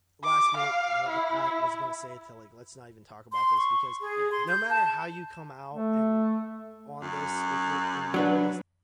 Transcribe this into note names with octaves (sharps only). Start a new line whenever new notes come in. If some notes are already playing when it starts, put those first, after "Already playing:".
D6
F5
E4
C6
C#6
G#4
C6
G6
A5
A3
F#2
F#3 D4 B4